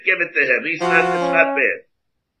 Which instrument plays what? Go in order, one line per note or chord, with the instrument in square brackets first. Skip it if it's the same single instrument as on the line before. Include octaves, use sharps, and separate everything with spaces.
[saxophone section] F3 [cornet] F#4
[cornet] C#4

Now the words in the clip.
give it to him. He's not, it's not bad.